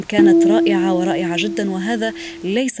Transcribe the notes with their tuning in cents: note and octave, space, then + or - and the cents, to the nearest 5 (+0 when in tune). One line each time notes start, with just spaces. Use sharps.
E4 +25